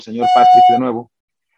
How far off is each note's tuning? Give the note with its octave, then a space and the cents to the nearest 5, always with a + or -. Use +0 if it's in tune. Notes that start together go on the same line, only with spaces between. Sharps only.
F#5 -20